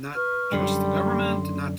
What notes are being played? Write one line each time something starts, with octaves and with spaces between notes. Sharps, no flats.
B4 C#6 F6
F#2 D3 G3 C6